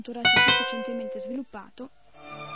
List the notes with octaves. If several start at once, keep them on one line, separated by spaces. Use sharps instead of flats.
F#5
B4
C5